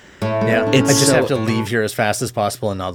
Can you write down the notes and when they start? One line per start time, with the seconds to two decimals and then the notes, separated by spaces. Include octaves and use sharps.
0.22 A2 A3
0.41 A3
0.50 B3
0.67 D4
0.78 C#4
1.35 A2
1.47 B2